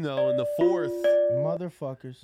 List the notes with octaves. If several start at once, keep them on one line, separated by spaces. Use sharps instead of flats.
D5
F4
D5